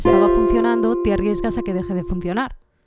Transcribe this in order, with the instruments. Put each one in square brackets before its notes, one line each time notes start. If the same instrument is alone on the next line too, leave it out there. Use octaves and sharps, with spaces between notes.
[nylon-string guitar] F4 G4 C5 D5 E5